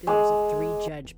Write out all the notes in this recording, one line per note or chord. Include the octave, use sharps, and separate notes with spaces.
G#3 D6